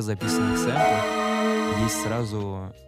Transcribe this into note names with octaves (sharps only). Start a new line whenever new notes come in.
E3 B3 A4 F6
A3 D#4 D#5 E5 F#5 C6 B6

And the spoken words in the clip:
записанных сэмплах есть сразу